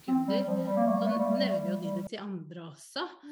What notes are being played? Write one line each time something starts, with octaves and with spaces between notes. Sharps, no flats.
C4
G3
F3
G3
A#3
A3
G3
A3
G3
G3
G3
G3